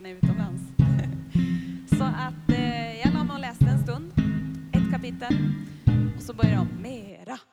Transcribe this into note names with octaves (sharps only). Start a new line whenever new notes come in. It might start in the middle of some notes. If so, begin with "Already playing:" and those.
C3 F3 G#3
C3 D#3 G#3 C4
F3 C4
D#3 G#3 D4
D#3 A#3 D4
F3 A#3 D4
C3 D#3 G#3
D#3 G#3 C4
F3 G#3 C4
D3 G3 A#3 D4
A#2 G#3 D4
A#2 F3 A#3 D4